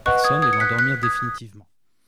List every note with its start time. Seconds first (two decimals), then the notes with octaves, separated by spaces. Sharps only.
0.06 B4 D#5 F#5 C#6 F#6
0.24 D#6 G#6
0.42 D#6 G#6
0.53 C#7
0.60 F#6 B6
0.79 F#6 B6
1.03 D#6 G#6